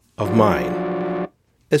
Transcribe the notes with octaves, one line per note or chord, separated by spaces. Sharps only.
F3 F#3 D4 F4 F#4 D5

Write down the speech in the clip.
of mind, a